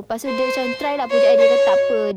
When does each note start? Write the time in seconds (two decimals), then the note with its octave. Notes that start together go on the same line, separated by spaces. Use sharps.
0.26 C5
1.10 C#5
1.39 C#5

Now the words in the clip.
Lepas tu dia macam Try lah pujuk. I Dia kata tak apa.